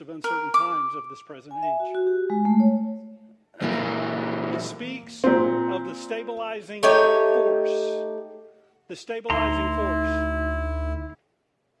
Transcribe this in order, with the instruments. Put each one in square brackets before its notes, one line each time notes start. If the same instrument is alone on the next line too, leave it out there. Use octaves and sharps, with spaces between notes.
[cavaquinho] A#4
D6
[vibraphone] G#5
E5
F#4
F#4
G4
G#3
A3
C#5
[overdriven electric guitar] A#2 E3 [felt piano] A#3
[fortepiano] A#2 C4
[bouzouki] A3 D#4 G4 C#5
[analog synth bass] D2 [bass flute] D#4 [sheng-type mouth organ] E4 [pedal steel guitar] A#5 C6